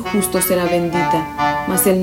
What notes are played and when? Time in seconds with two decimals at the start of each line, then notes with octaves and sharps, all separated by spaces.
0.05 F#3 F#4
0.35 F#3 F#4
0.64 F3 F4
0.93 D3 D4
1.38 D3 D4
1.73 B3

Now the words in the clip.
justo será bendita, mas el